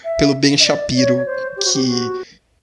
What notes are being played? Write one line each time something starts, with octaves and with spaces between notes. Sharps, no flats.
E5
D#5
D5
C#5
C#5
C5
G4
F#4
G4
F#4